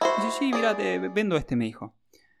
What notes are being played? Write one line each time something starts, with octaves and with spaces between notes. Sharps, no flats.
E4 F#4 C5
G#4 D5